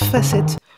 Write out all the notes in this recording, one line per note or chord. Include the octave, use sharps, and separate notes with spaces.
G#2
C#3
D#3